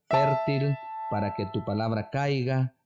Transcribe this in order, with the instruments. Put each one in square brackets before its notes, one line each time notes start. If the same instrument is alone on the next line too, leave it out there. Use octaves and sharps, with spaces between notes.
[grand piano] E5 A5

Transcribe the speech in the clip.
fértil, para que tu palabra caiga